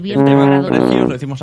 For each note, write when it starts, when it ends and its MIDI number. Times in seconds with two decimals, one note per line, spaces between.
0.16 0.59 49
0.69 1.05 35